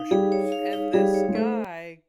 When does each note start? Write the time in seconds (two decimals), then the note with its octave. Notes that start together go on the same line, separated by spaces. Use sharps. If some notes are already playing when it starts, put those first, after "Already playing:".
Already playing: D#4 F5
0.11 G3 G#4
0.32 C#5
0.52 F5
0.73 D#4
0.93 G3 G#4
1.14 C#5
1.28 G#3
1.35 A3 C5